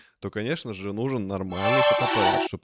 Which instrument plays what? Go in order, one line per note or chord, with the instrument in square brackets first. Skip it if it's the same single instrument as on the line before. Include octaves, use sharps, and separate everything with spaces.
[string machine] D5 G5 A5 C6 C#6 E6
E4 F#4 F#5 G5 A5 A#5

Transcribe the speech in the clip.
то, конечно же, нужен нормальный фотоаппарат, чтобы